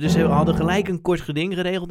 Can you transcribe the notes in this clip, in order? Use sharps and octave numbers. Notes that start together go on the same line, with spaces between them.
D#2 F3 G3 A3 F#4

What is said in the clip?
Dus ze hadden gelijk een kort geding geregeld.